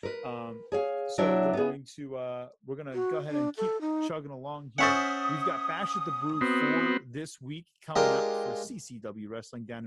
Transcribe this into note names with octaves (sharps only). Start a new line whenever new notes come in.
A#4 B4
G#4 C#5 F5
F#3 D4 E4 C#5 E5
B3 G#4
F#4
D4
A4
D#4
C#4 C5 E5 F#5 C#6 D#6 A6
B3 C4 F#4
G#3 D4 F4 G4 A#4